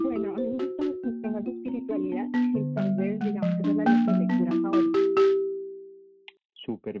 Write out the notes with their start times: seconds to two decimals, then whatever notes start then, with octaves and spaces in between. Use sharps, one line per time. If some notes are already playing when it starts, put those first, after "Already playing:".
Already playing: E4
0.16 G4
0.38 C5
0.59 F#4
0.81 F#4
1.04 A#3
1.24 A#3
1.46 F4
1.68 C4
1.91 D4
2.12 B3
2.34 B3
2.55 D3
2.77 G3
2.98 A#3
3.21 G#3
3.42 F3
3.64 D4
3.86 A#3
4.08 F#3
4.29 B3
4.51 E4
4.73 E4
4.94 G4
5.17 G4